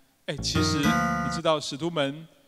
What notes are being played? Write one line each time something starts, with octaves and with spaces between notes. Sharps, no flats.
A1
F#2 A#2 D#3 F3
D2 F3 A3 A#3 B4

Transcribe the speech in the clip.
哎，其实你知道，使徒们